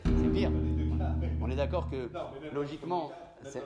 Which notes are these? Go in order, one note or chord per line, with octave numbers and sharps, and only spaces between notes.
D#2 B2